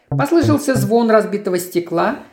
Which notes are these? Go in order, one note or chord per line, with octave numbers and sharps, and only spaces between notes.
C#3
A2
C3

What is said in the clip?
послышался звон разбитого стекла,